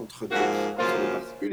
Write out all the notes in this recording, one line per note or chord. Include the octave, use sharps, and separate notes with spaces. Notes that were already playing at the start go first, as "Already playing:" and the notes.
G#2 F3 A#3 F#4
F#2 C#3 F3 A#3 F4